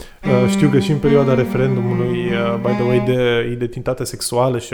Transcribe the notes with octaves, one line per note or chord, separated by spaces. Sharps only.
G3
A#3
G3
F3
G3
G#3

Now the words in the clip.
uh, știu că și în perioada referendumului, uh, by the way, de identitate sexuală și